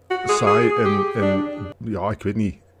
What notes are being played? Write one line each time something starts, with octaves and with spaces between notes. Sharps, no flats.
F#4
G#4
G#4
G4
D4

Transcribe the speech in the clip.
saai en, en ja, ik weet niet,